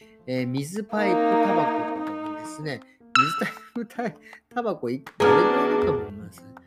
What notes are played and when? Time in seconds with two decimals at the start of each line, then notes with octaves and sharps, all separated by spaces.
0.95 A#3 D#4
1.98 D#4
3.15 E6
5.20 E3 B3 D4 F#4 G#4 A#5 D#6 F6